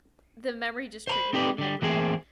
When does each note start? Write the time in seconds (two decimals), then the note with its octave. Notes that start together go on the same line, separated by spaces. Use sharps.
1.07 C5 A#5 B5
1.33 C4 D#4 G4 B4 D5
1.58 D3 G3
1.82 E3 A3 A#3 C4 G#4 C5